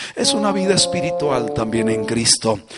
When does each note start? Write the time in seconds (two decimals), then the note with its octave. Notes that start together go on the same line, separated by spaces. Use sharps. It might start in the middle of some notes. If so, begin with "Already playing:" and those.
0.23 C#4
0.63 F3
1.22 D3
1.75 A3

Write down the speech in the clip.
Es una vida espiritual también en Cristo.